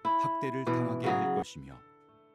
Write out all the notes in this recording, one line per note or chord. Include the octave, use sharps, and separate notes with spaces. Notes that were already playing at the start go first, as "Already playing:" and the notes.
E4
B2 E3 D5
C#3 F#3 G#4